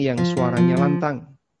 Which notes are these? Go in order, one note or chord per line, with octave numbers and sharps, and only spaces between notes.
F3
F3
F3
F3